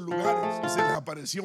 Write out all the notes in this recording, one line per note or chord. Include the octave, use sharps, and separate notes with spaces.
F3
G#4
A3
F4
A4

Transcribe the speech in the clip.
lugares y se les apareció